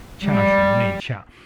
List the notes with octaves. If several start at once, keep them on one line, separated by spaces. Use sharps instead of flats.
G3